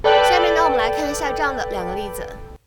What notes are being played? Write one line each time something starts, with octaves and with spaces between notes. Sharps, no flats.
A4 B4 D5 G5 A5 F#6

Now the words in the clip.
下面呢，我们来看一下这样的两个例子。